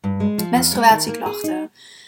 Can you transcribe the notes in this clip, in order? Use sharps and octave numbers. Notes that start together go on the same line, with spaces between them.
G2
G#3
F3
F2
G#3
D#3
A#3
G#4
D#4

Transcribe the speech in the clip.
Menstruatieklachten.